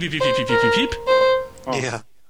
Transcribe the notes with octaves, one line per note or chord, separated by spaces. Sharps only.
C5
A#4
C5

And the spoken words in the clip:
piep, piep, piep, piep, piep, piep. Oh. Ja.